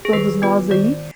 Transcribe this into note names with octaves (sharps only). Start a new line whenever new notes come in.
G#4
D#3 B4
B3 F4 B4
D#3 D5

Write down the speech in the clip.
todos nós aí,